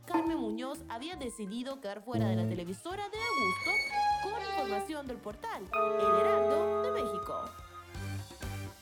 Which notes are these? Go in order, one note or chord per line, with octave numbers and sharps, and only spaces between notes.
E4 A5
A2
C#6
C#7
G#5
G4
A3 G#4 E5 D#6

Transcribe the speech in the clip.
Carmen Muñoz había decidido quedar fuera de la televisora de Augusto con información del portal El Heraldo de México.